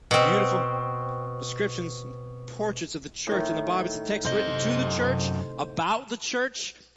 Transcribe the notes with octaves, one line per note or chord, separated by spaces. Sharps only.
B2 C4
A2 D#3
F#2 C3 C5 D#5